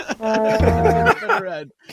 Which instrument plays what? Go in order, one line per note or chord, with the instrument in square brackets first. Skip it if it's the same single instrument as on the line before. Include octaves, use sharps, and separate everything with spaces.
[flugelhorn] A3
[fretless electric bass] E2 [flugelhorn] A#3